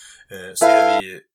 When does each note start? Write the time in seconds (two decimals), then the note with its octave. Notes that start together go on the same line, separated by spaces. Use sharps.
0.61 E4 A4 B4 F5